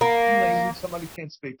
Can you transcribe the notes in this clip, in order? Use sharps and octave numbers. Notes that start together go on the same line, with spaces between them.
A#3